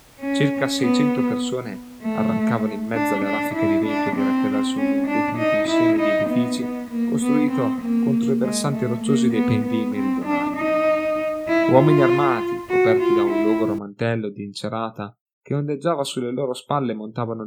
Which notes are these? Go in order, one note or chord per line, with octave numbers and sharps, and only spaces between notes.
C#4
B3
A3
D4
D4
E4
D4
C4
C#4
D4
D#4
E4
D#4
B3
B3
A#3
B3
C4
A#3
G#3
A3
A#3
B3
B3
C4
D4
D#4
E4
F4
F#4
F4
E4